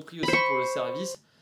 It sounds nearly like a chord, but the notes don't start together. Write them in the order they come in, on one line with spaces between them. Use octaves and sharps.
B5 C5 C#6